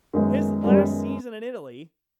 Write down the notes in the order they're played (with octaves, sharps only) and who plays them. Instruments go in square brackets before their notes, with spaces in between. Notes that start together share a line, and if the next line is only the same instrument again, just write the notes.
[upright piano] F#2 D#3 G#3 B3
[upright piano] F#2 D#3 G#3 B3 [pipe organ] G3